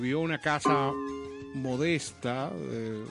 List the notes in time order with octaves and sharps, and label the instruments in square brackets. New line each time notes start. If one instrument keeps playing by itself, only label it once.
[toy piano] C#4 G#4 C6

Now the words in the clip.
vio una casa modesta de